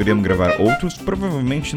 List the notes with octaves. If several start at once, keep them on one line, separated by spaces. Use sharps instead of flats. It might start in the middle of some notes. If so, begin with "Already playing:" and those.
F4
A#4
D#5
F5